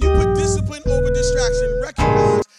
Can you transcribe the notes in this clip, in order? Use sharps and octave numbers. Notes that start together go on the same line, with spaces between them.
D2 G4 D#5
A#1 G2
D#1 C#3 B4
A1 G2 A#2 C#3 G#3 G#5